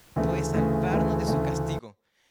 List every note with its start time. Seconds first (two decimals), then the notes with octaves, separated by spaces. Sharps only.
0.16 D2 C#3 E3 A3
0.54 D2 C#3 E3 A3
0.91 D2 C#3 E3 A3
1.28 D2 C#3 E3 A3